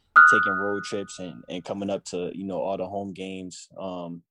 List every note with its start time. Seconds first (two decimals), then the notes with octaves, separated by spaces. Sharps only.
0.16 D#6 F6 F#6